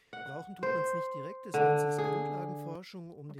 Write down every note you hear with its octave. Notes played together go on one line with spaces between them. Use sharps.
F#5
C5
D3
G#4